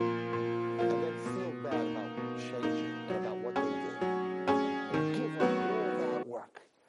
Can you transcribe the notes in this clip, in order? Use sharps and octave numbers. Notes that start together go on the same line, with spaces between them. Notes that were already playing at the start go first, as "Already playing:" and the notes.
Already playing: A#2 F3 A#3 F4
A#2
F3 A#3 F4
B2
A#3 D#4
B2
A#3 D#4
F#3
C#4 G#4
F#3
C#4 G#4
D#3
F#3 B3 F#4